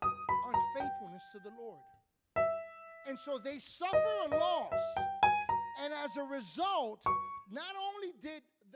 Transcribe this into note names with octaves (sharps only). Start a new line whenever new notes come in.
D#6
B5
A#5
G5
E5
D#5
D#5
E5
G5
G#5
A#5
C#6